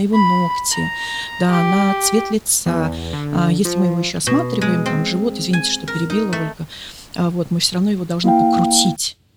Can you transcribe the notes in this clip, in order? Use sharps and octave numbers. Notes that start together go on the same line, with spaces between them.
B5
A#5
G4
E2
D3
F3
B2
G#3
C4
G#5
A#4
D#4
A3
A#3 E4 F5 G5